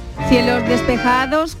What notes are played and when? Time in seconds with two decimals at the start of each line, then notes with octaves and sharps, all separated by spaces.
0.18 F#2 C#3 D4 D#4 E5
0.65 E4 F#4
0.95 D#3 F5 G5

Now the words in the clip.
Cielos despejados,